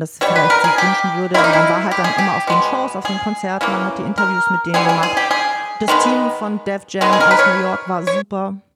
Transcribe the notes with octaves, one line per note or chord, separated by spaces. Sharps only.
B2 G3 C#5
B4
A#4
G#4
G4
D#3 A#3 E4
D#4
E4
G4
G#4
G4
B2 G#3 B3
G#4
C#3 E3 A#3
A#4
E3 G3 B3 G#4
G#4
G#4
G4
G#4
D#3 G#3 B3
D#3 G#3 B3 G#4
G#4
A#4
B4
C#5
C#5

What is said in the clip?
das vielleicht sich wünschen würde. Man war halt dann immer auf den Shows, auf den Konzerten, man hat die Interviews mit denen gemacht. Das Team von Def Jam aus New York war super.